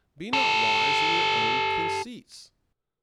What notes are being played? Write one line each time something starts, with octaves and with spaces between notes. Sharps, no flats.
G4 A4